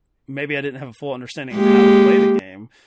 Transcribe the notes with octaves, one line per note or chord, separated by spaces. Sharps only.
G#3 A#3 G4